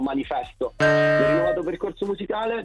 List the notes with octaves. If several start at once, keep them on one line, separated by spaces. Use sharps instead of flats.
D3 D#5 G6